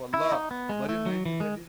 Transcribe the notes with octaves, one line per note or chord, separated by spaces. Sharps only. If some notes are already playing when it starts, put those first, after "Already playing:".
E4
D#4
B3
G#3
A3
F#3
E3
G#3